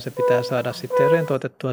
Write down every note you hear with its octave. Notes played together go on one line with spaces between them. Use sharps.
B4
B4